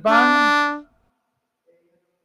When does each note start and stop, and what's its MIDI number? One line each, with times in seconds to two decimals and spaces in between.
0.09 0.78 62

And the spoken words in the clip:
pan,